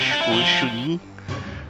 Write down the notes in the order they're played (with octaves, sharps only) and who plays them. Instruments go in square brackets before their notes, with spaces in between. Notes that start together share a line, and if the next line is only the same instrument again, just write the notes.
[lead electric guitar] C3
D4
E4
F3
F3